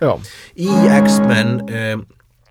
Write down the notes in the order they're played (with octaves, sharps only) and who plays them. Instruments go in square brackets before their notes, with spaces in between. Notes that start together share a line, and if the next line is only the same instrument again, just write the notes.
[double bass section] D#3 G#3 C#4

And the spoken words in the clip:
Já, í X-Men um,